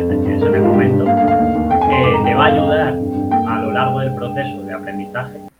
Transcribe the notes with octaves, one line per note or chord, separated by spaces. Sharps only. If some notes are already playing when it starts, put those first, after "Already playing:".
Already playing: F2
G2
G2
G#2 A#4
G4
G#2 F4
G2 G4
G2
A#3 F5
F5
D2
F5
D#2
D#2
F2 G5
G#5
F2
C6
G#2 D6
A#5
G#2
G5
F2 G5
F5
F2
D#5
F2 G5
F2
G2
G2
A#3 G5
G2
G#3